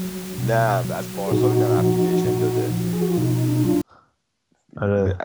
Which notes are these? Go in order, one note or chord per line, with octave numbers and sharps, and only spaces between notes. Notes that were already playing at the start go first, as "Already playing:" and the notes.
Already playing: F#3
B2
F#3
G#4
A#2 D#4 F#4
F3
A#2
F3
G#4
F#4
F4
B2 D#4
D4
D#4
F#3 D4 F4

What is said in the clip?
نه از پارسال می‌دونم اپلیکیشن داده. آره.